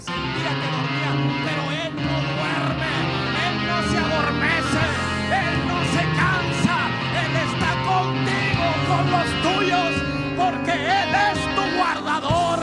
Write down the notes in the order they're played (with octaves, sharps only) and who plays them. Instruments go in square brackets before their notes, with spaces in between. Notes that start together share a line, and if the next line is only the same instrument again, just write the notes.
[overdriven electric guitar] F3
C3
C#3
D#3
C3
C#3
C#3
D#3
C#3
D#3
F3
C#3
C3
C3
D#3
F3
G3
A#3
G#3
G#3
A#3
C4
C#4
A#3
G#3
D#3
C#3
C3
C#3
D#3
C3
C#3
C#3
A#2
A#2
C3
C#3
C3
A#2
C3
C#3
C3
A#2
C#3
C3
C#3
A#3
A#3
C4
D#4
C#4
D#4
D#4
C#4
D#4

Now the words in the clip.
sentía que dormía. Pero Él no duerme, Él no se adormece, Él no se cansa, Él está contigo, con los tuyos porque Él es tu guardador,